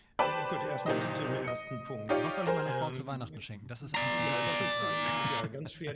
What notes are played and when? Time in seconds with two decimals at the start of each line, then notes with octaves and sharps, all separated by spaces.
0.19 B4 C5 D5 G5 A5 B5
0.86 F#1 A#2 D#3 G4 C5 D#5
1.44 D#5 C#7
2.09 D#4 F4 G4 C#5 D5
2.47 G#4 A#4 C5
3.95 D5 A#5